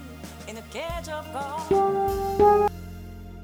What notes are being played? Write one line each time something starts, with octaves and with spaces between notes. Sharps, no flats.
G4
G#4